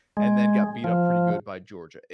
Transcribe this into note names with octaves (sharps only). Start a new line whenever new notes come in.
G#3
F3